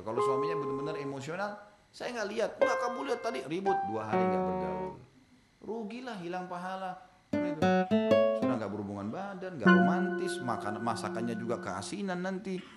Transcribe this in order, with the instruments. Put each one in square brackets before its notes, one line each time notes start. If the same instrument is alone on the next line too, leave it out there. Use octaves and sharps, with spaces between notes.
[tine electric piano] G#4 C6
[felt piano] C5
G5
F#3
[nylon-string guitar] D4
F#3
A3
C#5
C4
[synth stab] F#3 F4 F#6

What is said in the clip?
Kalau suaminya benar-benar emosional, saya nggak lihat, nggak kamu lihat tadi ribut dua hari nggak bergaul, rugilah hilang pahala kan itu sudah nggak berhubungan badan, nggak romantis, makan masakannya juga keasinan nanti,